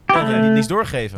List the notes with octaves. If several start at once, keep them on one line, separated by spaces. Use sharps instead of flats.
G4
E4
A3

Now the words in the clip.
En dan Nee. die niks doorgeven.